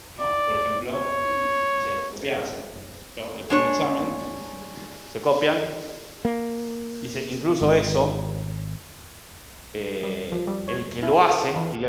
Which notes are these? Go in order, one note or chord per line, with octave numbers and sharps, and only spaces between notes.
D5
C#5
G#3 D4 C#5
A#3
G#1
G3
F3
G3
C#5
E4
A4
E3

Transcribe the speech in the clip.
¿no? Por ejemplo, no sé, copiarse. Yo les tomo un examen, se copian, dice, incluso eso, eh, el que lo hace, diría